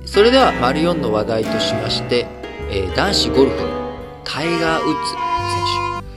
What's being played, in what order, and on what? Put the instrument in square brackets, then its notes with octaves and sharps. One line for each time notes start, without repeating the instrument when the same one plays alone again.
[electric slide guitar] C4 G#4 G5 [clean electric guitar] E4
[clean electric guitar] G2 D#3 A#5 [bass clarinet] F3 [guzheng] A#3 B4
[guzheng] A2 E3 G#4 [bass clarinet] A3 [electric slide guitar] C#4 D#4
[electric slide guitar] G#2 F5 [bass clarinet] B2
[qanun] G#4 A#4
A#4 C5 D5
C3 D#3 A3 A#3
A3 C#4 G#4 A#4
G#3 B3 C6
[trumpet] A#3 [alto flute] G4
[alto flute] B5
[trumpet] F4